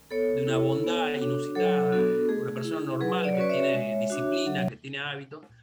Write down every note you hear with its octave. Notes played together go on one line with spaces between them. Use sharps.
B3 A4 C#5
E4
B3
D4 F#4
F#3 A4 C#5
B3 D4 F#4 A4
A3 G#4
E4
F#3 G#4 B4
D5
C#5
C#4 F#4 B4 D5
C#5 E5
G#3
D4 F#4
F#3